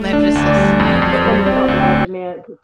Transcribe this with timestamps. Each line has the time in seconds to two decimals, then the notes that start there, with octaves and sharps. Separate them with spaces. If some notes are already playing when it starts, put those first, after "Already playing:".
Already playing: A3
0.13 D4 D5
0.35 D2
0.46 D5
0.57 G3
0.80 F2 D5
1.02 F2
1.13 C5
1.24 G3
1.46 C4 D5
1.68 D2
1.80 D5 G5